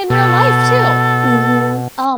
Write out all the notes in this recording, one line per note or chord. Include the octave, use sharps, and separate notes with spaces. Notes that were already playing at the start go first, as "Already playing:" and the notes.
B2 A4